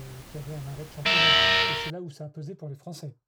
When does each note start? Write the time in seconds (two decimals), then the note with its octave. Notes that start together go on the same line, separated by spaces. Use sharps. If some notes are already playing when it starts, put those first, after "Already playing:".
1.06 A#4 E5